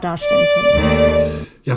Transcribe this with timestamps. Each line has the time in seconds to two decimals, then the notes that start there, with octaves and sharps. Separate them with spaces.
0.25 D5
0.74 D#2 D#3 A3